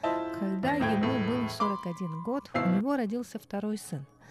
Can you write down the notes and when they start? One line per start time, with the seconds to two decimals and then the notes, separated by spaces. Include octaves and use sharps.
0.03 E4 F4 C5 D#5 E5 A5
0.63 E2 C#4 A#6
0.80 D#1 A2 G5 G#6
1.01 E1 A2
1.60 B5 C6 D6
2.54 G#1 B2 E4 F5 E6 C7